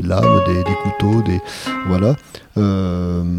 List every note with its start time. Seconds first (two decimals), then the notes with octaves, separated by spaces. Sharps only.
0.23 C#5
0.66 G#4
1.66 C4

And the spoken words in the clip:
lames, des, des couteaux, des voilà.